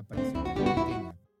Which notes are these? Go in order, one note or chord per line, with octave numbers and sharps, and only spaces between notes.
D3 A3 C4
D2 E4
F#4
D3 G3 B3 G4
F#4
E2 E4
F#4